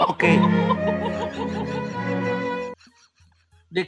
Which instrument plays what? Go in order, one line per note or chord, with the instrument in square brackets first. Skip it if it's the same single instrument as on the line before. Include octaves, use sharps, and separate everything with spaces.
[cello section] G#2 F3 G#3 B4
A#4
F#2 F3 G#3 C#4 D#5
D#5
F2 C#3 G#3 B4
B4
A#2 F#3 C#4 B4
B4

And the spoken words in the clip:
Ok. De